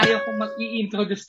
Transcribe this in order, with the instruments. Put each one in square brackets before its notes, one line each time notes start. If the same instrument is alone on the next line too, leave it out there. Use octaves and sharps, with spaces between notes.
[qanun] C#5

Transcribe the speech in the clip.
ayaw kong mag-i-introduce